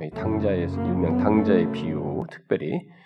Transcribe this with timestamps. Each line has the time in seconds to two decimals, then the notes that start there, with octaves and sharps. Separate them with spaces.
0.14 F#2 C#3 A3
0.75 A#3
1.05 B3
1.35 A3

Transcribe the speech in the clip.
이 탕자의 일명 탕자의 비유, 특별히